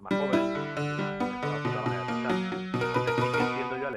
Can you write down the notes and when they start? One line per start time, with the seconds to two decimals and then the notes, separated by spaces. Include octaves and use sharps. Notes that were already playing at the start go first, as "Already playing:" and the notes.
0.11 G3
0.33 G3 E4
0.55 D3
0.77 D3
0.99 G3
1.20 B3
1.43 D3
1.65 B2
1.86 B2
2.08 A#3
2.29 F#3
2.52 F#3
2.74 B2
2.81 A#4
2.94 B2 B4
3.07 A#4
3.18 B2 B4
3.34 A#4
3.40 B3